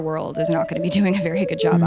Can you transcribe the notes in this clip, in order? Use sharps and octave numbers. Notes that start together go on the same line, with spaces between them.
E5
D5
E5
C#5
D5
D5
B4
C#5
A4